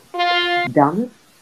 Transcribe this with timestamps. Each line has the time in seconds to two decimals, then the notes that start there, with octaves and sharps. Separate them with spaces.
0.15 F4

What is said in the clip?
Dann